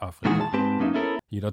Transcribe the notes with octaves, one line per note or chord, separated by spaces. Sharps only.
A#2 D#3 E3 G#3 F#4 G#4
A5
G#2 G#3 C4 G4 B4 A5
F#2 A#3 C#4 D#4 E5
B3 C#4 E4 A4 A#4